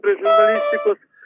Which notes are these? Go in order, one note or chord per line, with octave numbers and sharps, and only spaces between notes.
E5
D5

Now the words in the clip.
prie žurnalistikos,